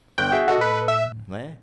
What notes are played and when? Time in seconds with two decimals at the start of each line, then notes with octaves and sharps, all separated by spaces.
0.18 G1 G5 F#6
0.31 F#4 G#4 E5
0.48 F#4 A4 D#5
0.61 B4
0.88 E5